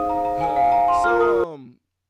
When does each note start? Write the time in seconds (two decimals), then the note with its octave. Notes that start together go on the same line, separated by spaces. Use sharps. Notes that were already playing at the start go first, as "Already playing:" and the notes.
Already playing: D#4 G#4 C5 F5 D#6
0.09 A#5
0.25 A#5
0.41 G#5
0.56 F5
0.72 A#5
0.88 C6
1.04 F4 A#4 F6
1.20 D#6